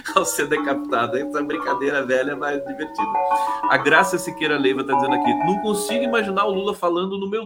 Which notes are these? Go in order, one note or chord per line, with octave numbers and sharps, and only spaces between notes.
E4
B4
E4
D4 C#6 E6
D4
F#4
C#5
D4
D4
B4 D6
C#6
F#4 B5 D6
B4
F#4
B4
F#4
C#5
C#4
E4
A4 A5 C#6
C#5 F#5 A5
C#4 A5 C#6
E4 B5 D6
E4 B5 D6
A4 C#6 E6
C#5 B5 D6
E4
E4
D4
D4
A4
C#5 G#5 B5
D4 F#5 A5
D4 E5 G#5
C#4 E5 G#5
C#4
G#4
C#5 E5
C#4
C#4
C#5
F#4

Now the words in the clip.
ao ser decapitado. Essa brincadeira velha, mas divertida. A Graça Siqueira Leiva está dizendo aqui: não consigo imaginar o Lula falando no meu